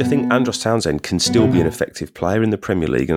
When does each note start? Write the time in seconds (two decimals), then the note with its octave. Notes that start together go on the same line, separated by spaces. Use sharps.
0.01 B2 B3
1.26 B3
1.37 C3 C4
1.52 B2 B3